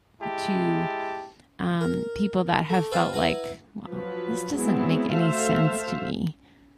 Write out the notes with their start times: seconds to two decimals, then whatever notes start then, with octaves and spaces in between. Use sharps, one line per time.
0.20 G#3 E4 G4 A5
1.81 A#4
2.70 A3 D6
2.92 B4 C5 E5 F5 G5 A5
3.13 E4 B4 F#5 A#5
3.89 F3 F#3 B4
4.55 F#3 G#3 B3 C4 E4 G#4
5.14 A3 F#4 A4 C5 E5 F5